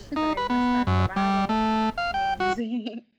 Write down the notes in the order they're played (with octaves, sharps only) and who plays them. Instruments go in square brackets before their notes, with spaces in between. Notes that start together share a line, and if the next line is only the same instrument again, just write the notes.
[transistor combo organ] D#4
B4
B3
F#2
G3
A3
F5
G5
F#4